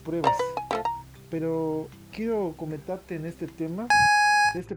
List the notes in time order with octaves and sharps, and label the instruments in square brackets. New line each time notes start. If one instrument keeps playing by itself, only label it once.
[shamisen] C5 D5 A#5
B4
G#5
F3 A3 G4
A#5
[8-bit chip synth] G#5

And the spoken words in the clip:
pruebas, pero quiero comentarte en este tema de este